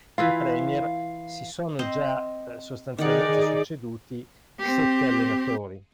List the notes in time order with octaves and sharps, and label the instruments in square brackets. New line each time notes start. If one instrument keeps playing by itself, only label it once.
[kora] E3 E4 F4 [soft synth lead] F5
[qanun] C4 C5 D#5
[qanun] D#3 F#5 [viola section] D#4 G#4 D5
[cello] C4 G4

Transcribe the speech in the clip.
in Premier, si sono già eh, sostanzialmente succeduti sette allenatori.